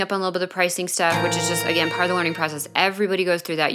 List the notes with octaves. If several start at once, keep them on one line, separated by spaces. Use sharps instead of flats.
A2 E3 F3 A#4 A#5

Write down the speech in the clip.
up on a little bit of the pricing stuff, which is just again part of the learning process. Everybody goes through that.